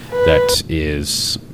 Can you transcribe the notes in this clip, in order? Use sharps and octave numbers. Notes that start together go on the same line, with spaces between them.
B4